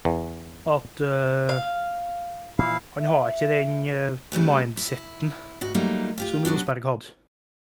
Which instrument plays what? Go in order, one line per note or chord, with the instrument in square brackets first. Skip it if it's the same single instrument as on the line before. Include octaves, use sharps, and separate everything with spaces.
[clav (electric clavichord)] E2
[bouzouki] F5
[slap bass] A#2 E3 F3 [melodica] E4 F5
[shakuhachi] E5
[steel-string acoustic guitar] C#3 G3 A3 B4
E4
D2 G#2 F#4
F#3 G3 A3 A#3 D#4 F4
F4 G4 F5
F#3 B3 D4 F#4